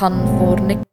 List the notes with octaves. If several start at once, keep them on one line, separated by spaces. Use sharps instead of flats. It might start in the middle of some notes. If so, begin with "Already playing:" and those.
G#1 B2 F#3 G#3 A3 C4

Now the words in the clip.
habe vor nicht